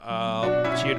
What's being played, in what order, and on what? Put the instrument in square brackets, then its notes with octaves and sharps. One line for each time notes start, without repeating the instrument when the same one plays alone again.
[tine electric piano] F#3
B3
[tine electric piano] B2 [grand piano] D4 F#4
[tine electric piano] B2
[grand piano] C#4 E4
[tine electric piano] B2